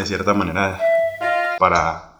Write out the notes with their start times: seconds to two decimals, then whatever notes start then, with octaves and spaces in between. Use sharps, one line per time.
0.79 E5
1.21 F4 D#5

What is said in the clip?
de cierta manera, para